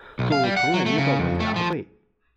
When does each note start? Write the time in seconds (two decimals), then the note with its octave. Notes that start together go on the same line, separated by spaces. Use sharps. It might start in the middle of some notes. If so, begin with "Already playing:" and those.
0.19 B1
0.32 F5
0.44 G3
0.57 F#5
0.74 F#3
0.86 A3
0.98 C#3
1.19 F2
1.40 A3
1.56 F3